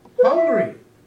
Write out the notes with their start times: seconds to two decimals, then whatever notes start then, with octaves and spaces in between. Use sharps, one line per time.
0.19 B4
0.24 C5
0.30 C#5
0.35 E5